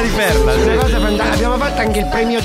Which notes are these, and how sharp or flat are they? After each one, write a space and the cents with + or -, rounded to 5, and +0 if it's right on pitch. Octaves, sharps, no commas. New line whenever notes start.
A4 +0 A5 +0
D4 +30 C#5 -20
D5 -45 F#5 +0